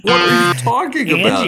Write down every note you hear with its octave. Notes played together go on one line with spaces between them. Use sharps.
F3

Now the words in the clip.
What are you talking about?